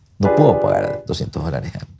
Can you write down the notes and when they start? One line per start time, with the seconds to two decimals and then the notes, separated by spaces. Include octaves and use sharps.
0.24 D4 F4 G4 G#4 B4 D5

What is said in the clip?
no puedo pagar 200 dólares,